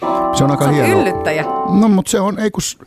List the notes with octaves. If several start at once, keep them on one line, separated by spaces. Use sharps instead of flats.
F#3 C4 E4 D5
G3 D4 A4
F#3 A3 C4 F#5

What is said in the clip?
se on aika Sä hienoa. yllyttäjä. No, mutta se on, ei kun,